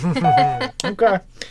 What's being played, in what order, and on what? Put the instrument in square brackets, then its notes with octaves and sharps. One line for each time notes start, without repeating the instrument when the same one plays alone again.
[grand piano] F#5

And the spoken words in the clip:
okay.